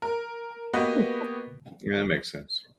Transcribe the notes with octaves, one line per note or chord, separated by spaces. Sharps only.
A#4
A#3 B3 F#4 G4 B4 D#5